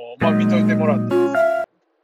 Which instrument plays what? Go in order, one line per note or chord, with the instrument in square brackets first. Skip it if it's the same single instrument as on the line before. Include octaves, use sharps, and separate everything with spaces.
[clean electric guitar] A#2 F#3 D#4 [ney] G#3
[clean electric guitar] C#4 [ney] F4
[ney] E5 [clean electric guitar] F5